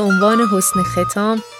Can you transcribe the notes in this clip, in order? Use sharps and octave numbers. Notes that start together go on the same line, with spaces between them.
F6
D#6
D6
D#6
D#6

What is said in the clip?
عنوان حسن ختام